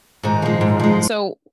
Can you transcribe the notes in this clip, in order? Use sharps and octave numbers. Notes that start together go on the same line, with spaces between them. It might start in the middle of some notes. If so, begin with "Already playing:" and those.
G#2 D#3 D#4
F3 G#3
G#2
F3 G#3